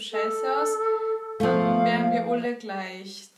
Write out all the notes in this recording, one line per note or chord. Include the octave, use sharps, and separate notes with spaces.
A4
F3 A3 F5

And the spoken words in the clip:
scheiße aus, dann wären wir alle gleich.